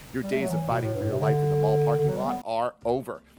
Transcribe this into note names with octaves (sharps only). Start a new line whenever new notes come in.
G3
A3
F#3
E3
B2
A2
G2
A2
C3
D3
D3
F#3
G3
B3